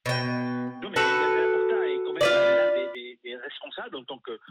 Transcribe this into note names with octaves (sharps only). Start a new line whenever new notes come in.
B2 G5
F#4 A4 B4 G5
F4 B4 D5